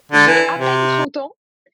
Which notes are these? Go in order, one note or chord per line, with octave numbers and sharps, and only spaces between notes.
D3
E3
C3